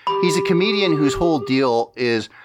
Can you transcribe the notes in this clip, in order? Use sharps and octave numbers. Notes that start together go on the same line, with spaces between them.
G4 B5